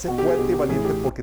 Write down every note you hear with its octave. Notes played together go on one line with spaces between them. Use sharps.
B2 F#4
G4
G#4
B2 G4
G4
A2 E3 G#4
G4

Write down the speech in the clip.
sé fuerte y valiente porque